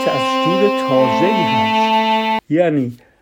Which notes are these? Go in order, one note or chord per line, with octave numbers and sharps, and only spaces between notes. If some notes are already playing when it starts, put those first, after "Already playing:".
Already playing: C4
A3